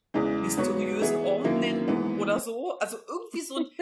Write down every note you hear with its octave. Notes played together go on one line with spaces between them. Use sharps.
E2 C#3 E3 G#3
G#2 F#3 B3 F#4 C#5
E3 B3 E4 G#4
F#2 D#3 F#3 A#3 E4
G#2 E3 B3